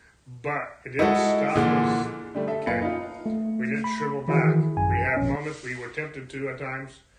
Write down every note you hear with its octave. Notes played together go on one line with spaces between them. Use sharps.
G#3 E4 F#4 A4 D#5
A#2 D3 E3 F3 G#4
D3 G3 A3
A4 E5
F#1 A#2 B4 F5 C#7
D#4 F4
A3
B5
D#3 E3 E4 F#4 G#4
A1 F#2 G#5
A#1 C#4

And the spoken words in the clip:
but it didn't stop us. Okay, we didn't shrivel back. We had moments we were tempted to at times,